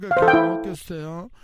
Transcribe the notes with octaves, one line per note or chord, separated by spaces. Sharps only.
F5
C5
A4
G5
E4